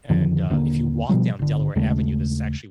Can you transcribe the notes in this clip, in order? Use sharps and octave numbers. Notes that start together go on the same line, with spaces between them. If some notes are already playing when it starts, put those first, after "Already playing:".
F2 D3 D#3 F3
D#1 D3 A#3
B2 D3 F3 G3
G1 D3
D#2 C#3 G#3 A3